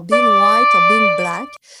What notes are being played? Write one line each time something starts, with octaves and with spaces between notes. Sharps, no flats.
D5